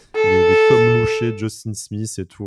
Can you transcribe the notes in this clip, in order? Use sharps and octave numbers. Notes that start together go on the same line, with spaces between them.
A4